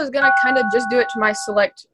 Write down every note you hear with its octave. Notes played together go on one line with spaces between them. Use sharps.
G5 C#6 F#6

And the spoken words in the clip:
was gonna kind of just do it to my select